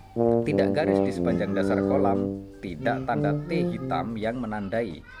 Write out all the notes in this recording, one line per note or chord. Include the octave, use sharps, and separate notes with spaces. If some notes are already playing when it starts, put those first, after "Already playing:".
A#2
G2
G2
F2
G2
C3
D3
F3
C3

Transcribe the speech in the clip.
Tidak garis di sepanjang dasar kolam, tidak tanda T hitam yang menandai